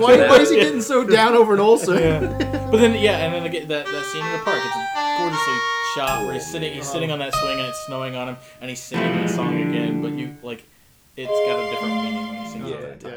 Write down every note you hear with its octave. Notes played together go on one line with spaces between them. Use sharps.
A4 A#4 C#5
G1 C4
G4
A3
G4 A#5
G5
D4
A#4 C#6
G#5
D#5
E3 F3 G3 A3
A2 G#3
D3
G#4 D5 D#5 F5 C6
A3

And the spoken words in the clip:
why, why is he getting so down over an ulcer? yeah. But then yeah, and then again, that that scene in the park, it's gorgeously shot where he's Oh, sitting man. he's Oh. sitting on that swing and it's snowing on him and he's singing that song again, but you like it's got a different meaning when he sings Yeah, it that time.